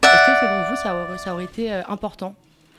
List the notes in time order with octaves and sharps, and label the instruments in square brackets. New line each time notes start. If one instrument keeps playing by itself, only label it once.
[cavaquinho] D5 E5 F#5